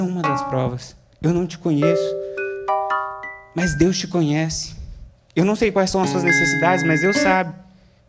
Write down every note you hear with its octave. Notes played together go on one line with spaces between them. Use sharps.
C#4 D4
G4 C5 D5 E6 C7
G4 F#6 D#7
D#5 G5 B5 D6
B5 C#6 D#6 F6 A6
B6
G6 D7
C#3
G#6 C7
C#4 D4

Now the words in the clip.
é uma das provas. Eu não te conheço, mas Deus te conhece. Eu não sei quais são as suas necessidades, mas Deus sabe.